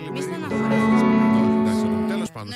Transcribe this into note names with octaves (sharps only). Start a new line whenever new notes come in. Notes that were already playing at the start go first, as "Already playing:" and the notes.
Already playing: C#3 G#4 B4
F#3
C#3 A3 C#4
A3 C#4
F#3 B3
A3
B2
G#3